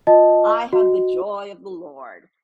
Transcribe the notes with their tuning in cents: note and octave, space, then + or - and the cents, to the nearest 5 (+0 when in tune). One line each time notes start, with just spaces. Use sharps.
F4 +15 D#5 +0 A5 +0
F#4 +0 D#5 +0